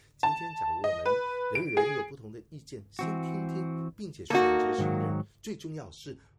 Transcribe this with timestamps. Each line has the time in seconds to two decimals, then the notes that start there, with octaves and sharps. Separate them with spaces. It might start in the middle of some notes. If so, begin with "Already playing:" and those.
0.23 A5
0.84 D#5
1.06 B4
1.55 D7
1.77 G#4
2.99 E3 C4 F#4
4.30 A#3 D#4 F#4 A4
4.78 G#2 D#3 F#3